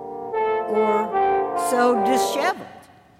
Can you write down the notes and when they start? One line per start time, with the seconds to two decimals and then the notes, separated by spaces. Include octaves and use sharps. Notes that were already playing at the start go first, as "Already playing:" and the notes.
Already playing: D3 G3 A#3
0.31 A#2 F3 A3 A4
0.72 A4
1.11 D3 F3 A#3 G4
1.52 F4
1.92 C#3 E3 G3 A#3 G4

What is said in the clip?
Or so disheveled.